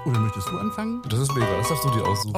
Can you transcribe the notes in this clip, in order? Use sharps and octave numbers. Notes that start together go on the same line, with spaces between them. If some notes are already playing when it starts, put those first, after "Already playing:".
Already playing: G4 B4
D#6
D#6
C#6
G4 B4 D#5 D6
C#6
C#6
B5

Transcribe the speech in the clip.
Oder möchtest du anfangen? Das ist mega. Das darfst du dir aussuchen.